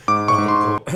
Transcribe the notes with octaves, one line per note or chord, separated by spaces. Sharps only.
G#2 D6
C#6
G#2
C6